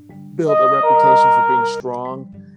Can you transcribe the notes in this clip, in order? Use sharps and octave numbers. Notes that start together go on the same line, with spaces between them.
D#5
A#4